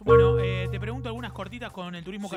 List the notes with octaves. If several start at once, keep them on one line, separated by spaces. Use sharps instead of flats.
D2 B2 A#4 C#6 F6